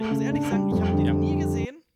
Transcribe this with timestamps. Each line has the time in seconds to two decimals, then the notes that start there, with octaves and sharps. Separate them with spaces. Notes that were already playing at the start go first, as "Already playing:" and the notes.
Already playing: A3
0.11 C#3
0.31 D4
0.52 G3
0.72 F2
0.92 D3